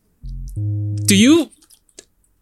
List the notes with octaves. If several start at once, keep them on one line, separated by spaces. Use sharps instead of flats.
F1
G#2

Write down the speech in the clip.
do you?